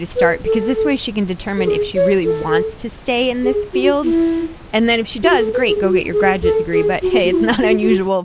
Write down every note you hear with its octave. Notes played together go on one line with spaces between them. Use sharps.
B4
A4
A4
G#4
C#5
A4
G#4
F#4
E4
F#4
A4
B4
G#4
F#4
G#4
A4
G#4
F#4
F#4
E4
F#4
F#4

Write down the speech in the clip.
to start because this way she can determine if she really wants to stay in this field. And then if she does, great, go get your graduate degree. But hey, it's not unusual